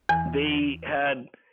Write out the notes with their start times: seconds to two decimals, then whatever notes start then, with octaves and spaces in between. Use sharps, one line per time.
0.09 E2 E3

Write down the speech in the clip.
they had